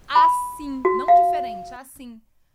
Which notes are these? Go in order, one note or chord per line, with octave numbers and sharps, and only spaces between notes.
B5
F#4
F5